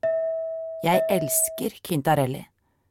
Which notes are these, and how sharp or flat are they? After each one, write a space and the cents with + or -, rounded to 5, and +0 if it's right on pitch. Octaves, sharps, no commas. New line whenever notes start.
E5 -25
E5 -35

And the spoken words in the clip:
Jeg elsker Kintarelli.